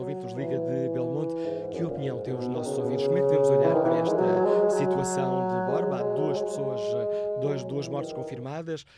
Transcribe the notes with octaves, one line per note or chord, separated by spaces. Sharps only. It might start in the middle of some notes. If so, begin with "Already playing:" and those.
Already playing: F#3
E3
G#2
F#2
A#2
G#2
B2
D#3
C#3
B2
C#3
E3
D#3
E3
G#3
F#3
F#3
G#3
F#3
G#3
F#3
G#3
F#3
G#3
F#3
F#3
E3
D#3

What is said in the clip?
ouvinte nos Liga de Belmonte. Que opinião têm os nossos ouvintes? Como é que devemos olhar para esta situação de Borba? Há duas pessoas, eh, dois, duas mortes confirmadas,